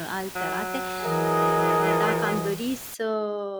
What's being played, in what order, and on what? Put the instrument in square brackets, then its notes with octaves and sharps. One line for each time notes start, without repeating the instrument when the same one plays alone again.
[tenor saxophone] F#3
[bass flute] E3 [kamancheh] G#4 D#5 [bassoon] A#4